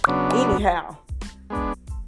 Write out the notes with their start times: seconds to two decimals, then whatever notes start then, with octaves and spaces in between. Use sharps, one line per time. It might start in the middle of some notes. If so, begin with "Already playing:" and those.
0.07 C#3 F#3 B3 D4
1.50 G#3 B3 D4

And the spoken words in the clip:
anyhow.